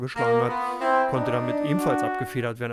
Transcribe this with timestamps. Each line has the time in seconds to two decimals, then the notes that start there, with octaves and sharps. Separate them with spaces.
0.16 A#3 A#4
0.48 B3 F4
0.81 C4 E4
1.13 D4 D#4
1.79 F#4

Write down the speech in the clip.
geschlagen hat, konnte damit ebenfalls abgefedert werden.